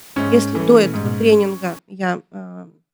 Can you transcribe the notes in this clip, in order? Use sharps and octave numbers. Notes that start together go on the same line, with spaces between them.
G#2 C#4
E3 A3
G#2